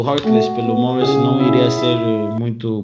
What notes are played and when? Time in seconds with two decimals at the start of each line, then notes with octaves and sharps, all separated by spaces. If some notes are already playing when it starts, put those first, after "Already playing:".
0.24 A3 F#4
0.62 B3
1.01 C#3 G#4
1.39 E4
1.77 E4